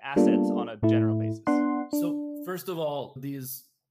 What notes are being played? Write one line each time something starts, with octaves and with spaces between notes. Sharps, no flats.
G3 A#3 B3 D4 F4 A4
A2 A3 E4
B3 D4 F#5 C6
D4